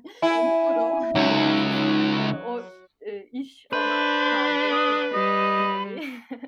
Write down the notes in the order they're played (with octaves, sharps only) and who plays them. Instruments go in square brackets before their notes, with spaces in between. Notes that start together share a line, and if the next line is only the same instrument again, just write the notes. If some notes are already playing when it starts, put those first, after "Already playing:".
[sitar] E4 [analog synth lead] G#5
[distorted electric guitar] C#2 [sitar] F#3 [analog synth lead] D#4
[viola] D4 [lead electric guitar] B4 [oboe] C5
[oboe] D#6
[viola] G3 [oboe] D#5